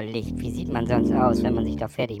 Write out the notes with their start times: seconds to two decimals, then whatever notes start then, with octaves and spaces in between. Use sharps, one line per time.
0.22 E1
0.90 G1 D2